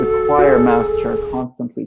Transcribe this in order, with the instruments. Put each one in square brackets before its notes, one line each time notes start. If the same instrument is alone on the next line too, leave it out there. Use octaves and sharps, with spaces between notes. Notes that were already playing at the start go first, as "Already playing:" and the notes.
Already playing: [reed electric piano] F#4 [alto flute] A4
[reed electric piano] F#4
G#4